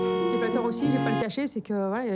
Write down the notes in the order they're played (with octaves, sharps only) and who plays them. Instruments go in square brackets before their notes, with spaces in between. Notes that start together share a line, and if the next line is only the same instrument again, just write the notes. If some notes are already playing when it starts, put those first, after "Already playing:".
Already playing: [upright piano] F#3 [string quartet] F#4 A#4
[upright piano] F4
A#3
[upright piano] C#3 [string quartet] F4 G#4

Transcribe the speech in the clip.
Ce qui est flatteur aussi, j'ai pas le cacher, c'est que voilà, il y a